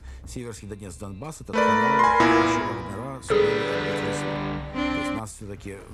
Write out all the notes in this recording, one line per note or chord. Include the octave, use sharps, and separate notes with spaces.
A3 A#4 B4 D5 B5
G#5 C6
A#2 B3 E4
D3 G3 G#4 A4 B4
C4 D4